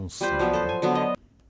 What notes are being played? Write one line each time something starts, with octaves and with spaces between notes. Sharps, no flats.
G3 F4 B4 C5
F3 F#3 B3 B4
A4 C5
G#5
D3 F#3 B3
D#5